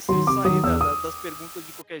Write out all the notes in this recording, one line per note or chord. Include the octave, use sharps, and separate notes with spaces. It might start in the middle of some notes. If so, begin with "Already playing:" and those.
D#3 F#3 C6
C3 D6
D#3 F#3 D#6
E2 E6
D#6